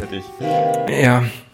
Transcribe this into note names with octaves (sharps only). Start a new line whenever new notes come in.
F#4 G4
C3 D#3 A#3 B4
E5